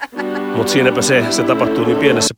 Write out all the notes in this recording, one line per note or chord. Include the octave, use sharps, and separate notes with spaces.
G3 B3 D4 F#4
E4
D3 A3 C#4
A4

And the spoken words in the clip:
mutta siinäpä se, se tapahtuu niin pienessä